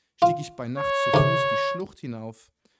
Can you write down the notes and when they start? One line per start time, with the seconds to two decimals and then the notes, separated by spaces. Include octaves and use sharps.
0.22 F4
0.78 C#5
1.14 D2 C3